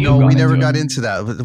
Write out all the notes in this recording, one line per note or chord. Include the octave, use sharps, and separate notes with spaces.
C3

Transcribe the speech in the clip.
you. have No, we never into it. got into that.